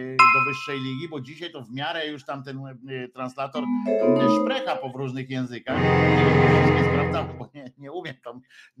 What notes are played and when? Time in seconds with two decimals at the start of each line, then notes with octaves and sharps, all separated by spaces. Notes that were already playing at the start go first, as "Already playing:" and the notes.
0.19 C6 E6 D#7
3.55 G#3 B3
3.86 G#4 A4 C5 C#5 E5
3.99 B3 C4 D#4 F4 A4 C#5
4.16 A3 D#4 A#4 C#5 B5 D#6
4.36 C5
5.70 F2 C3 D#3 B3 C4 G#4